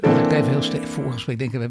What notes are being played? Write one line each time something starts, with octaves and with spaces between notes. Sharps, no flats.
E3 A#3 C4 D4 A4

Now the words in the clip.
Mag ik er even heel voorgesprek denken?